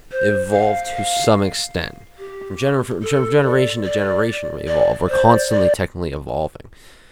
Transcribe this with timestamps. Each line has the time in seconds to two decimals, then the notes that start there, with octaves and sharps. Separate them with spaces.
0.12 C5
0.52 F5
0.94 F5
2.18 G4
3.02 A4
3.43 D5
3.84 D5
4.67 D5
5.09 C5
5.29 D5
5.51 D5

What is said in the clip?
evolve to some extent From, gener- from generation to generation, we evolve. We're constantly technically evolving.